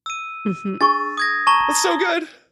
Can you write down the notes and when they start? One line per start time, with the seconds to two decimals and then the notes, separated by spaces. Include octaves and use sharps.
0.06 E6 D#7
0.81 D4 G#4 C#6 A6
1.17 D#6 G#6 A#6
1.47 A5 A#5 C#6 G7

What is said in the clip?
Mm-hmm. That's so good.